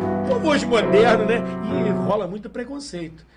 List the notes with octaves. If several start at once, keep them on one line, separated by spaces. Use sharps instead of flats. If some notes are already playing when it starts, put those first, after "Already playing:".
Already playing: G2 E3 B3 F#4
C3 F#3 C4 E4
E2 C3 F#3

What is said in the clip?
O povo hoje moderno, né? E rola muito preconceito.